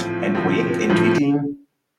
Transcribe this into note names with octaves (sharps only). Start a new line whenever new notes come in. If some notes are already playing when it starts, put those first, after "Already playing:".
Already playing: A2 F3 C4
A2 F3 C4
A2 F3 C4